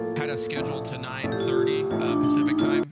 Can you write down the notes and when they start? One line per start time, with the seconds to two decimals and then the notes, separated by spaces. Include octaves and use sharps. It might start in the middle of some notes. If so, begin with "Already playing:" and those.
Already playing: A2 F3 A#3 A4
0.56 A#1 A2 A3
1.23 A#1 A2 A3 A4
1.32 G4
1.40 F4
1.49 G4
1.90 A1 A2 A3 D#4 F4
2.08 D4
2.24 D4
2.42 D#4
2.59 A2 A3 D#4 F4